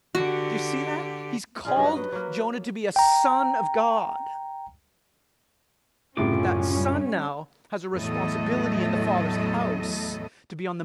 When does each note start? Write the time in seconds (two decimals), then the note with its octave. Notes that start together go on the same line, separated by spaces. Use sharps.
0.15 D3 F#4 G4
1.65 C#3 D#4 F4 D5 G#5
1.76 G2 F#3 B4 D#5 F#5
1.95 F#3 B4 D#5
2.12 F#3 A#3
2.96 G5 A#5
6.17 C2 F#2 A2 C#3 G3 C#4 F4 D6
7.97 E2 A2 F#3 A3 A4 D#5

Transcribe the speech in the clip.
Do you see that? He's called Jonah to be a son of God. But that son now has a responsibility in the Father's house to be on the